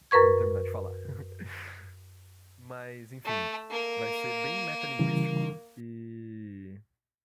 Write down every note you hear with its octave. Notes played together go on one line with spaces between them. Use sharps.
F#2 A#4 B4 C#6 G#6
A3
A#3 A#4
C#3 E3 G3